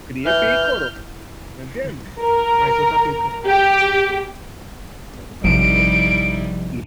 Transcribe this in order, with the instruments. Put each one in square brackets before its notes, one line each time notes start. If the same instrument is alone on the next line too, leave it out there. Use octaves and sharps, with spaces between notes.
[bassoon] E3 [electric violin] F6 G6
[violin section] A#4
G4
[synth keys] A1 F3 [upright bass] C3 [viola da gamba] G3 D#4 E4 [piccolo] D7